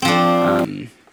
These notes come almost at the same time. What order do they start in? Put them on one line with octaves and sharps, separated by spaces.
C4 F3 D4